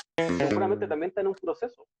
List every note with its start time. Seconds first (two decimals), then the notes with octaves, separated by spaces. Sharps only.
0.18 E3
0.29 F2
0.40 C#3
0.51 G#2